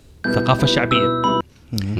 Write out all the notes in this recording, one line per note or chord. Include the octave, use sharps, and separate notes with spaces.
B2 G3 E4 B4 G6
B2 G3 E4 B4
B2 G3 E4 B4 E6
B2 G3 E4 B4 B5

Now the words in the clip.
ثقافة شعبية.